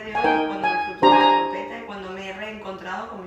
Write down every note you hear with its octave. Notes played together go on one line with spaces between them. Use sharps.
G#5
D#4 A#4 G5
G#5
D4 G4 C5 A#5
G#5
A#5